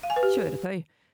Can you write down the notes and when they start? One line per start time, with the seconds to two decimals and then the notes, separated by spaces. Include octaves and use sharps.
0.03 F5
0.10 G#5
0.16 B4
0.23 G4